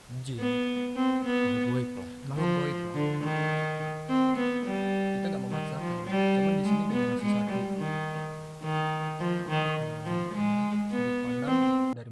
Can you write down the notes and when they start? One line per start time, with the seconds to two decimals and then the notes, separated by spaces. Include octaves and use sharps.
0.39 B3
0.96 C4
1.25 B3
2.38 F3
2.94 D3
3.23 D#3
4.09 C4
4.37 B3
4.66 G3
5.51 D#3
5.79 F3
6.07 G3
6.65 G#3
6.92 B3
7.21 G#3
7.49 G3
7.78 D#3
8.64 D#3
9.20 F3
9.49 D#3
10.06 F3
10.34 G#3
10.91 B3
11.47 C4